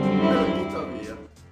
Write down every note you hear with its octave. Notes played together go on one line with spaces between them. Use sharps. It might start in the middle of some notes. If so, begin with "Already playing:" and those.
Already playing: F#2 D3 G3 C4
E4